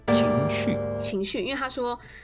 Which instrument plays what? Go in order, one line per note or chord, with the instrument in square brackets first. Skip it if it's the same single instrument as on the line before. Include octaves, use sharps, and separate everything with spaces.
[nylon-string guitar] D2 G#2 A#3 G4 D5